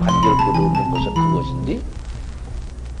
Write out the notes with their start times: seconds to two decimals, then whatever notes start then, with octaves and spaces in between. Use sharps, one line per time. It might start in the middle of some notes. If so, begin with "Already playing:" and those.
Already playing: F3
0.09 C3 C6
0.23 C3 B5
0.39 G#3 A5
0.54 E3 G#5
0.70 C3 A5
0.85 C3
0.95 G#3 A#5
1.16 E3 B5
1.31 C3
1.45 C3
1.62 G#3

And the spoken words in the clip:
관계할 것 없는 것은 그것인데,